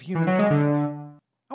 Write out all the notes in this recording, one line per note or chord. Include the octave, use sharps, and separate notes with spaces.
E3
F#3
G#3
D3